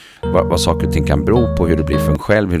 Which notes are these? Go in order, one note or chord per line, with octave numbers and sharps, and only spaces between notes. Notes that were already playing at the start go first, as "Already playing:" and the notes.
D#2 C#3 F#3 A#3 A#4
D#2 C#3 F#3 A#3
D#2 D#3 G#3 C#5
D#3 G#3 C#5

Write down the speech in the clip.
vad, vad saker och ting kan bero på, hur det blir för en själv, hur